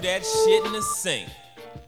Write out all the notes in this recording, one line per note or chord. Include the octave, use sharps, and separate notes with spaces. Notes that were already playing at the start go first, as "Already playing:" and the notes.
A4
D6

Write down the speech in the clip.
that shit in the sink.